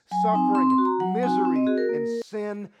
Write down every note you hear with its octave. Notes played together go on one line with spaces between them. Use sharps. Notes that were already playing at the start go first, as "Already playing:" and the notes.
F#3 G#5
C4 D#4
C4 C6
C6
F#4
A#5
F#3 F#5
C4 D#4 F#4 G#5
C4
D#5
F#4 G#4
A#4
A#3